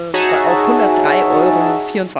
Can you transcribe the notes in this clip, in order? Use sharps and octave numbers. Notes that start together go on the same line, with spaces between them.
D#4 F#4 G#4 C#5 E5 A5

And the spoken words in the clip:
auf 103,24 Euro